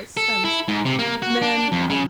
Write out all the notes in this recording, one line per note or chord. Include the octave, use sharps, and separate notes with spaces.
A4
E4
G#2
C3
A#3
F#4
D4
F2
C#3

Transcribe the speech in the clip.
sämst. Men, alla